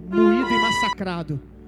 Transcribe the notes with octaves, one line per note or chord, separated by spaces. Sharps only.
F4
B5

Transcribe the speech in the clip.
moído e massacrado,